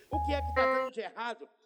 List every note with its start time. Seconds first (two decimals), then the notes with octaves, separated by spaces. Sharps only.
0.13 D#2 G#5
0.56 C4 A#6